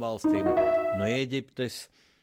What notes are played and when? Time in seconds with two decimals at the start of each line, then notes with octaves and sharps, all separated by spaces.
0.24 D#4
0.35 D#5
0.46 F#4
0.57 E5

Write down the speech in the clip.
valstīm no Ēģiptes,